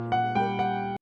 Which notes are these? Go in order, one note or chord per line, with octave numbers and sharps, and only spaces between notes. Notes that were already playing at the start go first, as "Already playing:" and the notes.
Already playing: A#2
F#5
G3 G5
F#5